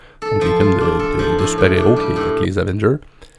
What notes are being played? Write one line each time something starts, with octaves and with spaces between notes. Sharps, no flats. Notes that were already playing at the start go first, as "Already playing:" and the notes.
A4
F3
F4
D4
A4
F3
A2
A2
D4
G3
A2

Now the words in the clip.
Donc les films de, super-héros avec les, Avengers.